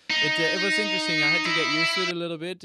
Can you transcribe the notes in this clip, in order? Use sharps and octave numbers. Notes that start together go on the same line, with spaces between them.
D#4
E4